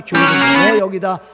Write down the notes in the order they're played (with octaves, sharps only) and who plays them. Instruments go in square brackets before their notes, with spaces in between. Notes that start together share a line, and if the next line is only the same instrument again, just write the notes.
[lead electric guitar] G3 [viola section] C#4
[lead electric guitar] F#3
A#3
B3